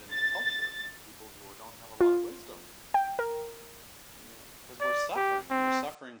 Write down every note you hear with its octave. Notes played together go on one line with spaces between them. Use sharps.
A6
F4
G5
A#4
D5
G4
C4